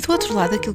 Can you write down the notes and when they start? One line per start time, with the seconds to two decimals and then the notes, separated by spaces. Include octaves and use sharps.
0.13 A#4
0.18 G#4
0.30 A#4
0.43 B4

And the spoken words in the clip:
do outro lado, aquilo